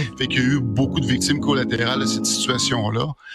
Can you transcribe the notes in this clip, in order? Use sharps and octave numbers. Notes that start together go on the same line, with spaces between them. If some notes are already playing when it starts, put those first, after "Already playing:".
Already playing: C2 C3 E3 C4 C#6 D#6
F#1 E2 C#3 F#3
F#1 E2 C#3 F#3
A1 A2 G#3 C4
A1 A2 G#3 C4 D#6
F#2 C#3 E3 C6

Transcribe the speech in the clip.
Fait qu'il y a eu beaucoup de victimes collatérales à cette situation-là.